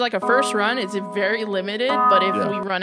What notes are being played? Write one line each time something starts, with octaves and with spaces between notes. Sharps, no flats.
G#3 B3
G#3 B3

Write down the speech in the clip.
like a first run. It's very limited, but if Yeah. we run